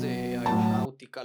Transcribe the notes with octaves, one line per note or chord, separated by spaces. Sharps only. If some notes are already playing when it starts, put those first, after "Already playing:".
Already playing: B2 F#3
F#3 A5
A2